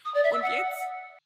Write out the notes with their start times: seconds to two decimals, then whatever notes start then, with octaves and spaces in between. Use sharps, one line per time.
0.05 D#6
0.14 D5
0.23 E5
0.33 E6
0.42 F#5